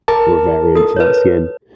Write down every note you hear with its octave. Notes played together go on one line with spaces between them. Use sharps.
A#4 A5 D6
A4 D#6
B4 C#5